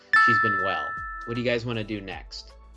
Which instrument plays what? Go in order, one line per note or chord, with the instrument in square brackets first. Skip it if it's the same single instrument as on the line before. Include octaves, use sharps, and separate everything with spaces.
[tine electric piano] E6 A6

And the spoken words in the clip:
she's been well. What do you guys want to do next?